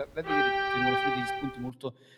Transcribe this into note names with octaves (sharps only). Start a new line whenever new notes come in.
G4 G5